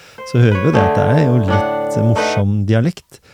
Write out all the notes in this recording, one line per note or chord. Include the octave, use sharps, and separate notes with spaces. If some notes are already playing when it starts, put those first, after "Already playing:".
C5
B4 C#5
D3 A3 G#4
A2 D4 F#5
A3 D#4 B4 F#5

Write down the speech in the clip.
så hører vi jo det at det er jo litt morsom dialekt.